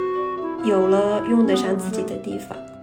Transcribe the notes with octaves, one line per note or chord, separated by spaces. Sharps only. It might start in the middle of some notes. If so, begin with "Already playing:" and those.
Already playing: F#4
E4
E4
C#4
B3
A3
F#3
A3